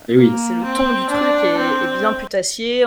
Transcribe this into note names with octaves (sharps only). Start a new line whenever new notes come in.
A#3
C4
D4
C4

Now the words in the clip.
oui. c'est le ton du truc est, est bien putassier.